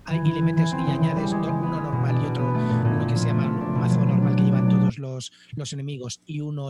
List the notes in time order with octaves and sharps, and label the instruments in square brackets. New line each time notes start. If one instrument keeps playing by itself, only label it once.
[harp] E3
E3
E3
E3
C4
C#3
E3
G3
G#3
G#3
B3
G#3
B2
D4
B2
B3
A3
A#2
A#2
A#2
F3
A3
F3
D4
B2
F#3
F#3
D4
F#3
D4
D4